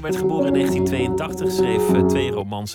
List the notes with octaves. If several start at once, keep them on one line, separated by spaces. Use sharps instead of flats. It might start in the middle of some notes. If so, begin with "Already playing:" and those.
F#3
F#3
C#4
F#3
F#2
F#3
F#3
F#3
F#3
F#3
F#3
G#4
F#2
G#4